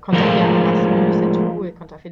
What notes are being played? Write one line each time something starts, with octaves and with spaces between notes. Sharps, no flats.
F3 G#3 A3 F4 A#4